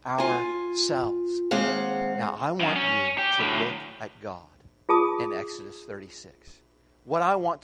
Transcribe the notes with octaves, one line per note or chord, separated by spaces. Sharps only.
F4 G#5
D#2 G#3 C4 C5 F5 F#5
F#2
C#4
G4
D2 A2
F4 G#4 A5 D#6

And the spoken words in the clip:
ourselves. Now, I want you to look at God in Exodus 36. What I want